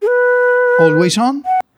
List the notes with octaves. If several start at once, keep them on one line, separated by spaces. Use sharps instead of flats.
G#4
B4
F#5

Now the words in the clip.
always on